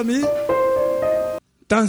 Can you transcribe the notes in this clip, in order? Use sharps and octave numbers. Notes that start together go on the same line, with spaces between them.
D5
C5
D5
D#5